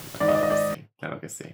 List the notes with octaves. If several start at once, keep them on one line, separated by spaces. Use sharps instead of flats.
G#2 D#3 D5
D#5
D5
D#5
D5